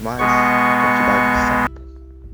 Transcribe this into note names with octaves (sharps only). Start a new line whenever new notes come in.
B2 G#3 B3 C#6
C#6